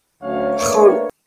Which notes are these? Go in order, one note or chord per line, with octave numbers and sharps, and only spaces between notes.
D2 F#3 A3 C#4 C#5 F5
A3 A#3 D4 B4 C#5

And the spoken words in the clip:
gewoon,